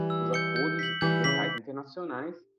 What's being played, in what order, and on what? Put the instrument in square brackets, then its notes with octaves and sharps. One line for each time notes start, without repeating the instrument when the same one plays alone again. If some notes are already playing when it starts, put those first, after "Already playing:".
Already playing: [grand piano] E3 G3
[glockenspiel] E6
G6 C#7 G7
G6
B6 F#7
[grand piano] E3 G3 [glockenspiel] G6
[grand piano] C#3 E3 [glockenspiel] B6 F#7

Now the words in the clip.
dos acordos ambientais internacionais